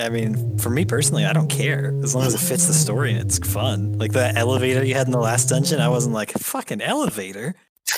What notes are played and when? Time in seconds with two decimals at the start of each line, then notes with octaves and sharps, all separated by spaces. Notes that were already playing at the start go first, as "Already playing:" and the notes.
0.10 A#2
0.22 C3
0.35 A#2
0.48 G#2
0.61 G2
0.74 G#2
0.87 A#2
0.99 C#3
1.12 D#3
1.30 D#3
1.46 C#3
2.15 C3
2.41 F3
2.54 F3
2.67 D#3
2.84 C3
3.01 A#2
3.20 G2
3.31 F2
3.43 G2
3.56 G#2
4.72 A#2
4.89 C3
5.07 C#3
5.23 A#2
5.36 C3
5.50 D#3
5.62 F3
5.75 D#3
5.92 C#3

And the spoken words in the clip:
I mean, for me personally, I don't care as long as it fits the story and it's fun. Like that elevator you had in the last dungeon, I wasn't like fucking elevator.